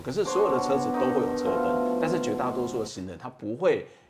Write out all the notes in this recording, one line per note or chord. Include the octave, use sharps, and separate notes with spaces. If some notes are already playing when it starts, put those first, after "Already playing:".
D4 F#4 C5 C#5
B2
D3 D#3 D#4
B2 F3 A3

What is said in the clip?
可是所有的车子都会有车灯，但是绝大多数的行人他不会